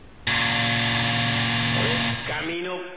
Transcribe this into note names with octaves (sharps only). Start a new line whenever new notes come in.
A#2 C#3